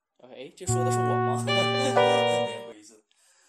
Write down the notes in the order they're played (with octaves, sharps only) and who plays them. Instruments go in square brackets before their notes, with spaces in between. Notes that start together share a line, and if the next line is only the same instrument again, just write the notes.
[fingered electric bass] A#2 [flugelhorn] F#4
[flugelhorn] G4 [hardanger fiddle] D5
[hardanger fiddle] A#4 [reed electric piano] B4 D5 F#5